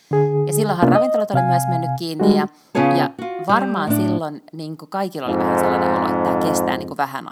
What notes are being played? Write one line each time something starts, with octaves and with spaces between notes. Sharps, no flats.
D3 G#4
C3 A#3 B3 C#4 D4 F4
D#5
C3 F5 G#5
G3 G#3 F#4
C#3 B3 F4 G#4 C#5 A5
F4 F#4
G3
A2 D4
F2 G#2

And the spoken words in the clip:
Ja silloinhan ravintolat oli myös mennyt kiinni ja, ja varmaan silloin niin kuin kaikilla oli vähän sellainen olo, että tämä kestää niin kuin vähän